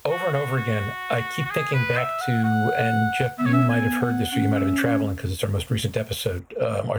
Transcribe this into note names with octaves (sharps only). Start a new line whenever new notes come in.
F#4
F#4
F#4
F#4
G#4
B4
E5
F#5
F#5
B3 E5
C#5
C#4 E5
B3
G#5
F#5
C#4 F#5
E5
C#5